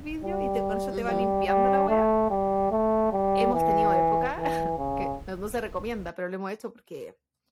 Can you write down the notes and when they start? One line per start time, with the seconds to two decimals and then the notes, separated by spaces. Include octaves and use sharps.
0.23 G3
1.06 G3
1.47 G3
1.89 A3
2.31 G3
2.72 A3
3.13 G3
3.54 E3
4.36 E3
4.78 C#3